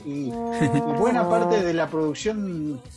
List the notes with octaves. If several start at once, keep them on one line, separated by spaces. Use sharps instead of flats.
A#3
F3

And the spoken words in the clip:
y- y buena parte de la producción